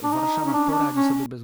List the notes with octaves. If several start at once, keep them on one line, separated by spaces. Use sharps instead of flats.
D4
D#4
C#4
D4
C#4
D4
C#4